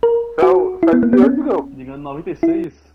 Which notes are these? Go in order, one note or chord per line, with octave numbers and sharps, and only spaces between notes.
A#4
F#4
E4
B3
A#3
B3
C#4
E4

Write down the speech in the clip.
Você é, o- você é de que ano, digão? Digando 96,